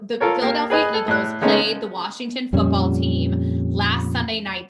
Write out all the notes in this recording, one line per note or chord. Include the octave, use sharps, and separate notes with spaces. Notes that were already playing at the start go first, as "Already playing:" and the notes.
F4 A4 A#4 C#5
A#3 G4
G#4 B4 D#5 G#5
A4
A2 F#6
C#3 G#3 A3 B3 C#4 D#4
F2 A#2 G3 C#4